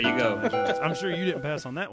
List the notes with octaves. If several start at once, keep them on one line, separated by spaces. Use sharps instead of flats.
B3 D4 E4 F#6
B4 G5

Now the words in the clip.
you go. Jones. I'm sure you didn't pass on that